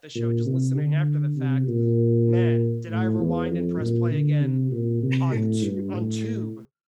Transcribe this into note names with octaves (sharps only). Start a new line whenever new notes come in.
A#2
C3
D3
C3
A#2
A2
E2
F2
A#2
D3
C3
A#2
C3
A2
G2
A2